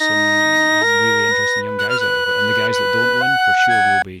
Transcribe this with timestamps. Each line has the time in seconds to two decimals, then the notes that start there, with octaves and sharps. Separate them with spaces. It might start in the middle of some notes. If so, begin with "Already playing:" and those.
Already playing: D#4 A#6
0.83 A#4
1.31 B4
1.79 F#6
1.89 F6
2.00 F#6
2.26 B4
2.74 F#6
3.22 F#5
3.58 F#6
3.69 G#6